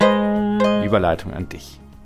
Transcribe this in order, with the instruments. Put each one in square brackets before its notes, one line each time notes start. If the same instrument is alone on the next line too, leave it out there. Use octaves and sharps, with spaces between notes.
[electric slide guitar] G#3 [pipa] B4 C5 D#5
[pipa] C5 D#5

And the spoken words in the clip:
Überleitung an dich,